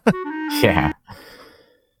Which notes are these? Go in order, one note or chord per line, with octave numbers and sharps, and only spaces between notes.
F#4
D4
D#4
D4
D#4